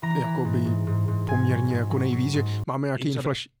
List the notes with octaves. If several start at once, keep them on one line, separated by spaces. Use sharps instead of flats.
E3 A#5
E3
G#2
G#2
G#2
G#2
G#2 G#5
F#3
G#2
F#3
F#3
G#2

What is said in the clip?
jakoby poměrně jako nejvíc, že máme nějaký inflační...